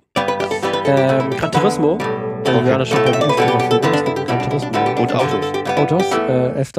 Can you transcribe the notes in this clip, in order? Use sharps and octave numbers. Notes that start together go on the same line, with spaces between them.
G2 G3 B3 D5
B4
G4
A4
G2 E3 G3 B3 G4
B4
A4
G4
B1 A2 A3
E4
G4
E5
E2 D3 B3 B4
B1 A2 G3
E2 B2 A3 A4
B1 A2 A3 A4
G5
E5
D5
B4
B1 B2 G3 B3 A4
G4
G4
A4
G2 D3 B3 E4
D4
E4
G4
B1 B2 G3 E4
D4
E4
D4
D2 D3 G3 B3 E4
G4
D4
D4
G2 D3 B3 G4
A4
A4
G4
G2 G3 B3
E4
G4
E2 E3 A3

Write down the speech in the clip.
ja. ähm, Gran Turismo, also okay. wir waren ja schon bei Videospielverfilmung. Es gibt ein Gran Turismo. Und Autos. Autos, äh, 11.